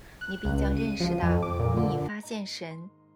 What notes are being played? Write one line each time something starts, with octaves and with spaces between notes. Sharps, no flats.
F#6
C#2
D#7
F3
F2
D6
A#2
D3